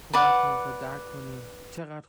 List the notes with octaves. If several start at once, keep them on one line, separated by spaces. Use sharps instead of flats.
B4 D5 F#5